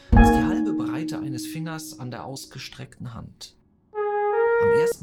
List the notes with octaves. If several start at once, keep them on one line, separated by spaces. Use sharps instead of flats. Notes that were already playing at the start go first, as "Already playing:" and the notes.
A#3 D#4 G#5
G#4
A#4